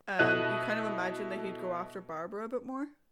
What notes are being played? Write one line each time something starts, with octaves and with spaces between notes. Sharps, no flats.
B2 E4 A4 D#5 F#6 D#7